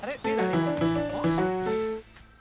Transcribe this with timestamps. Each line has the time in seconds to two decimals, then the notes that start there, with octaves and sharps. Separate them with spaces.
0.24 A3 A4
0.39 F#3 F#4
0.53 E3 E4
0.67 D4
0.81 E3 E4
0.96 D4
1.09 D4
1.24 E3 E4
1.38 F#3 F#4
1.66 A3 A4